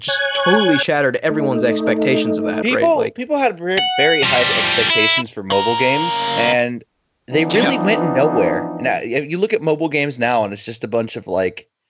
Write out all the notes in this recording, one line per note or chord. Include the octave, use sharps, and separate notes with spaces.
C#5 G#5 F#6 G#6
A3 D#4
F#5
F3 G3
E4
C#3 A#4
E3 F3 B3 D4 D#4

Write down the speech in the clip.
just totally shattered everyone's expectations of that. People right? Like, people had very high expectations for mobile games, and they really went nowhere. And you look at mobile games now, and it's just a bunch of like